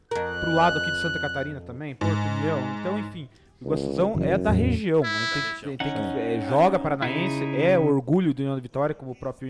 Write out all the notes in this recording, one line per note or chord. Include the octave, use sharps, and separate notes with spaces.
F2 A#4 F#6
G#2
C#2
F#1 F#2 E3
E2 A2 A3
E4
C#4 D#4 F#5
C#3 D#4 E4